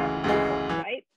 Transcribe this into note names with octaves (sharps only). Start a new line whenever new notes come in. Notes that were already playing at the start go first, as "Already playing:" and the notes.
Already playing: D2 C#3 E3 G#3
D2 C#3 E3 G#3
E3